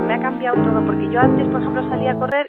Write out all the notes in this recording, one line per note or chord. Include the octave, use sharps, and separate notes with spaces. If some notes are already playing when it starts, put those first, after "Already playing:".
Already playing: F3 A#3 D#4 G4 A#4
F#2 D#3 G#3
F2 C3 D#3 G#3 C4
A2 E3 A3